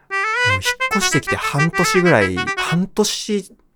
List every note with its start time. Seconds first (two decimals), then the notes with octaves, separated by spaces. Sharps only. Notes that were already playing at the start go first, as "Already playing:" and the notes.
0.12 G4
0.24 A4
0.37 B4
0.50 C5
0.66 B4
0.81 C5
0.92 A4
1.02 F#4
1.12 E4
1.28 G4
1.43 A4
1.59 G4
1.74 G4
1.85 A4
1.95 G4
2.06 E4
2.21 E4
2.37 F#4
2.47 G4
2.57 F#4
2.68 F#4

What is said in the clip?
もう引っ越してきて半年ぐらい、半年